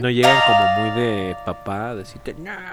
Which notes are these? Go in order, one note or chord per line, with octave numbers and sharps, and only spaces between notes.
D5 D#5 F5 A#5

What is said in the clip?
No llegan como muy de papá a decirte, no,